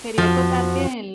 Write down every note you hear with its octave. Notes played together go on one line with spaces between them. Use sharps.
F2 F3 F#4